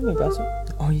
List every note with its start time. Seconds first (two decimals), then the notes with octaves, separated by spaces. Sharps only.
0.02 A#4
0.13 A4
0.25 G4
0.36 F5